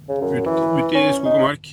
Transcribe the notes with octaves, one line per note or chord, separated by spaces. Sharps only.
C#3
F#2
E3
C#4
D#4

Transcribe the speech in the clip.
Ut, ut i skog og mark.